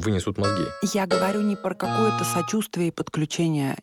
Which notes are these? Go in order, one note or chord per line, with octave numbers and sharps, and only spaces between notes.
C#5 E5
G#3 A4 A#4 C#5 E5
A#2 G#5 D#6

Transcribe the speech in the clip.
Вынесут мозги. Я говорю не про какое-то сочувствие и подключение.